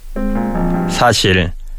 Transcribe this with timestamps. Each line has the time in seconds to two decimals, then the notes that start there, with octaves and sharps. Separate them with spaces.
0.16 G#3 C4
0.35 A#2
0.54 G#1 F3
0.74 G2